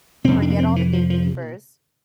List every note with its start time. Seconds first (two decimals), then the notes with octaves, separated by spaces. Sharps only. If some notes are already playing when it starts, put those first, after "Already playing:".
0.24 F2 C3 C4
0.42 D4
0.50 A#3
0.58 C4
0.76 E3
0.93 F3
1.10 F3